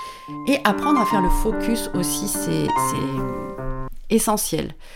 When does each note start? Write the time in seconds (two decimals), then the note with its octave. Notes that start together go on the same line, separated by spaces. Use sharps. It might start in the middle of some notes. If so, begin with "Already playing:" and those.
Already playing: C6
0.28 D3
0.69 G3 D4
0.83 D6
0.96 C6
1.11 D3 A#5
1.51 G3 D4
1.93 D3
2.34 G3 D4
2.68 A#5
2.76 C3 C6
3.17 G3 C4
3.58 C3